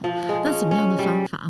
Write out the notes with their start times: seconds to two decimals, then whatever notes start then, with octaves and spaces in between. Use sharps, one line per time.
0.04 F3
0.29 G#3
0.46 C#4
0.71 C#4
0.99 G3